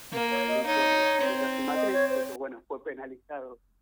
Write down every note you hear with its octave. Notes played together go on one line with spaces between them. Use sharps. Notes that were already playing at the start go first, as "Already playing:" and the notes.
A#3 A#4
C#5
D#5
D#4 C#5
C4
D#5
C#5
C5